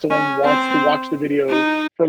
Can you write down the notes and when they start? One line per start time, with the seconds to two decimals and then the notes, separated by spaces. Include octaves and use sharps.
0.10 C#4
0.45 C4
1.50 D#4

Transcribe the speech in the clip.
someone wants to watch the video for